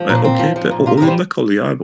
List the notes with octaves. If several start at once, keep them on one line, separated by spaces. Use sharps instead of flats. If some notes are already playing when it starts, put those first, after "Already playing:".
Already playing: F3
A#2
D4
A#2 C4
F3
F3
A#2
C3 F4
A#4
G3
C5